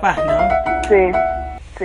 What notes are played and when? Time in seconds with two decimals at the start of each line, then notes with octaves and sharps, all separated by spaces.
0.17 D#5
0.28 E5
0.39 F5
0.50 E5 F#5
0.66 E5 F#5
1.13 E5 F#5